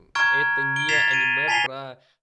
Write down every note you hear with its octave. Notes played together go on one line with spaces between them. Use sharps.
A#5 C#6 F6 G#6 D7
D7 G7
G#6 A6 B6 C7 E7 F7
D7 D#7
G#5 A5 B6 C7 F7 G7